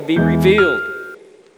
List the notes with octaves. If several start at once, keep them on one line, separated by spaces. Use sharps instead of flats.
E2 E3 G#3 E4 G6
F6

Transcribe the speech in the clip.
be revealed.